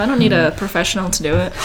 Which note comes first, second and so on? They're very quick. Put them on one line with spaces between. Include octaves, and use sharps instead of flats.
E3 B3 C3